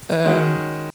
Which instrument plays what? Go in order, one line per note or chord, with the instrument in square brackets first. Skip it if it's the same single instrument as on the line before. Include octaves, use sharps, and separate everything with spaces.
[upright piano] D#3 G#3 C#4 F#4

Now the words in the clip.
Um,